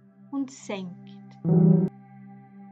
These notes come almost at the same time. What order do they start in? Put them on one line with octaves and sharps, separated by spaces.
E3 F#3 G3